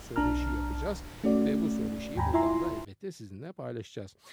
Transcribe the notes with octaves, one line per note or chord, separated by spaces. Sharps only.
B1 D4 A5 A#5 F6
A3 C#4 F#4 D5
D#2 G#2 G5 G#5 A#5 B5
E4 F4 E5 G#5 A#5 C6